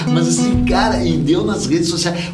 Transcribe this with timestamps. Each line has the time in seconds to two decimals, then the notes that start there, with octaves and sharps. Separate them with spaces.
0.07 B3
0.38 B3